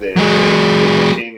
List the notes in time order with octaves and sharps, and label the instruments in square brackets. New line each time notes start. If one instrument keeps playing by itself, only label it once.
[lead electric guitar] F#3 G#3